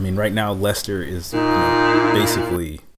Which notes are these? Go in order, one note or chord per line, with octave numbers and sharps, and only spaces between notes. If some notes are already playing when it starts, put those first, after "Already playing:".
A#2 D#4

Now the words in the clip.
mean, right now Leicester is you know basically